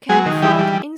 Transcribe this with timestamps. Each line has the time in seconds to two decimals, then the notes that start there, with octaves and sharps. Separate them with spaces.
0.09 F#3 G#3 G#4
0.26 D#3
0.42 E3 G3 G4
0.59 G3